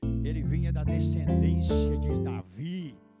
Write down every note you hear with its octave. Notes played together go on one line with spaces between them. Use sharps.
A#1 A#2 A3 C4 E4
C2 C3 F3
F2 D3 A3 E4
E2 E3 G3 C4 F4
D2 D3 A3 D4 A4
G2 F3 C4 G4